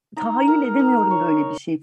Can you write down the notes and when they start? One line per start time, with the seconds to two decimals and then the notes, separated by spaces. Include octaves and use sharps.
0.17 D#4
0.48 A#4
0.79 D#4
1.11 C#5